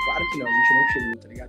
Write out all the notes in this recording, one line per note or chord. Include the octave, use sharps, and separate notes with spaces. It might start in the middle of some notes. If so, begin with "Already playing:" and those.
Already playing: C6
A#5
A5